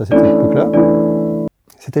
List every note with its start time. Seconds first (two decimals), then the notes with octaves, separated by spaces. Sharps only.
0.11 E3 A3 C#4 D4 E4 D5
0.73 E3 A3 C#4 D4 E4 D5